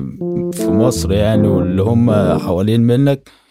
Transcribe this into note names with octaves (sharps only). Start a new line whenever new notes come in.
F3
A3 E4
E2
D3 F3 C4
G2
D3 G3 A#3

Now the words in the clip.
في مصر يعني واللي هم حوالين منك